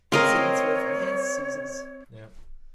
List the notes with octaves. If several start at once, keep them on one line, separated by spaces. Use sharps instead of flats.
C4 A#4 C#5 D#5 F5 C6